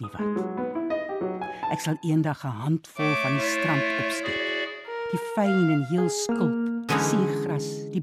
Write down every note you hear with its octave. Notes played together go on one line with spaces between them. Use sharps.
D#6
G#3
F#3
B3
E4
D#5
G4
F#3
G#5
A5
A3 C#5 D6
E4 F4
F#4 G#4 D5
A#4
F5
G#4
A#3 F6
D3 E3 G#3 C#4 D#4 E4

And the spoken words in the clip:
nie wat. Ek sal eendag 'n handvol van die strand opskep die fyn en heel skulp, seegras, die